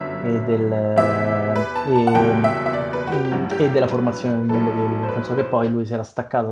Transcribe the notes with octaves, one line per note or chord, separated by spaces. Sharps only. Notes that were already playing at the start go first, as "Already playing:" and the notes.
Already playing: G1 F#2 D3 F#3 E5
E2 C3 E3 E5
B4
A5
A5
F#5
F#1 E2 B2 G3 G5
E5
E5
D5
B4
F#4
G4
G4
A1 G2 F#3 F#4
G4
B4
B1 A2 E3 A4
C5
B4
C5